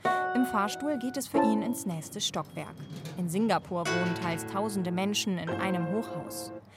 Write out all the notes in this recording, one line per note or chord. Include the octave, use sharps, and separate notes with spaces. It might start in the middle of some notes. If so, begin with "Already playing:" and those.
F#4 F#5
C#4 E4 C5 A5
A2 F#4 F#5
A#1 A2 C5 G6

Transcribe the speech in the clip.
Im Fahrstuhl geht es für ihn ins nächste Stockwerk. In Singapur wohnen teils tausende Menschen in einem Hochhaus.